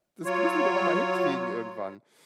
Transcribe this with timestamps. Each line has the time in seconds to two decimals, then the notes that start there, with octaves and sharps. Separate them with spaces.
0.25 F#3 F4 C#5